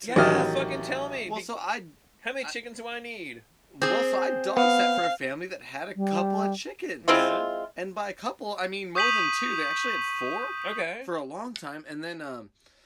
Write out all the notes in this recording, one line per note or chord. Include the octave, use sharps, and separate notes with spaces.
A1 D#3 F#3 G4 D#5 F6
C4 G#4
B3 F5
G3
G#3 C4 E4 F4
C#6 D#6 G6 B6 D#7 F#7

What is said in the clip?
To yeah this. fucking tell me. Well, Be- so I how many chickens do I need? Well, so I dog sat for a family that had a couple of chickens. yeah And by a couple, I mean more than two. They actually had four okay for a long time, and then um,